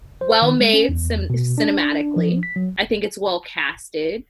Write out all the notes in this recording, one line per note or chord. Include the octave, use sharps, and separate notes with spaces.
C5
D#3
G#3
C#4
E2
B2
D4
F3
B6
F#3